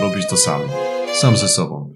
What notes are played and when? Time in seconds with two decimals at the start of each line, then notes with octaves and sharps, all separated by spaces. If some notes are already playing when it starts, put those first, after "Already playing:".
Already playing: D#5
0.31 B4
0.69 B3 F4 G#4 C5
1.07 D5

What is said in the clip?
robić to sami. Sam ze sobą.